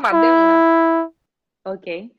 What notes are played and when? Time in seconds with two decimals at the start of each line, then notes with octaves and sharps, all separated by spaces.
0.13 E4